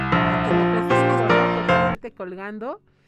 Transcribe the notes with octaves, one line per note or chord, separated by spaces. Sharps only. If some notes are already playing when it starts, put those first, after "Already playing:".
Already playing: C2
A#1
F3
A#2 G4 C5
A#1 A#4 D5
F1 C5 F5